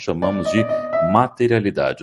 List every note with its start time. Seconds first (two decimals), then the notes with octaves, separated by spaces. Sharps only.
0.22 D5
0.45 D#5
0.58 D5
0.69 D#5
0.93 E5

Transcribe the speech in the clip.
chamamos de materialidade,